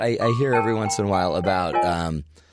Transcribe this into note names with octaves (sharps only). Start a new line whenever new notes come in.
C#6 D6
A#4 G5 A5
G5 B5
G5
C#5 F#5
F4 A#4 C#5 D#5 G#5